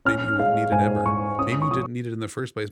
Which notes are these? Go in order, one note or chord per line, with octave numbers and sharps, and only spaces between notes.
C#4 F6
G#3 F5
G#2 G#5
G#2 C#6
C#4 D#6
C#6
F3 D#6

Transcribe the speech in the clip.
Maybe you won't need it ever. Maybe you didn't need it in the first place.